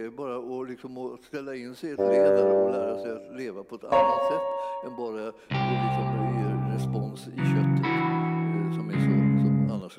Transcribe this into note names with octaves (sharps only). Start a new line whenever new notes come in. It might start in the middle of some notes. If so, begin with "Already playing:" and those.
G2 D5
C#5 A#5
C2 G4
C#3 E3 F#3
E3 D4 E4 F#4 A4 B5
G2 C#3 G#3